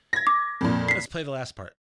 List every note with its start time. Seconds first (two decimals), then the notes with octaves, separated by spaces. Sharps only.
0.13 G#6 A#6
0.27 D6
0.61 F2 A#2
0.88 B6 C7